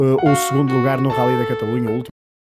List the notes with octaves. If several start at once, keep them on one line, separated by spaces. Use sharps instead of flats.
F#5
F#4 F5
F#4
A4 A5
A4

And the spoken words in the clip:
o segundo lugar no Rally da Catalunha, o último